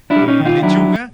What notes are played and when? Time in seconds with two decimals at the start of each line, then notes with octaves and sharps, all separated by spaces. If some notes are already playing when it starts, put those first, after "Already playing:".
0.10 D4 E4
0.16 G3
0.28 C#4 D#4
0.40 D#3
0.45 D#4 F4
0.62 F#3 D4 E4